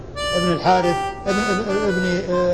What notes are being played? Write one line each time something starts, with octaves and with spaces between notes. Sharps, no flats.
D5
A#4
G4
B3
D4
B4
C5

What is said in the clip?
بن الحارث ابن ابن